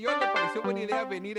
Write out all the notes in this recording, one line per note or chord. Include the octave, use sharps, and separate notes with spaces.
D4 D5
G4
D4 C5
G3
C4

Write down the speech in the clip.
yo le pareció buena idea venir